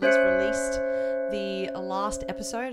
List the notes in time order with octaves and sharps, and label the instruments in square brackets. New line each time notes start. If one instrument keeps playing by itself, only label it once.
[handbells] C#4 C5 C#5 E5 F#6 C#7